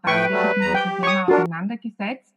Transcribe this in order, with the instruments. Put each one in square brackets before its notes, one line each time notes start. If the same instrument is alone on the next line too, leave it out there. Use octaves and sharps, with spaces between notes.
[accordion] A2 A3 G5 [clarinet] B4 [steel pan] C#6
[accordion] F#3 G3 A3
E2 A#5
[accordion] G4 [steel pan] G5
[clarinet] C#5 [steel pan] C#6 D#6
[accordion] D4 [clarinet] F4 [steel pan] F#4 A#4